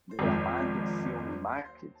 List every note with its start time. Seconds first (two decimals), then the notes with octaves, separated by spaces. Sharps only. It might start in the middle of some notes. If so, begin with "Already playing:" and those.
0.19 G#1 F2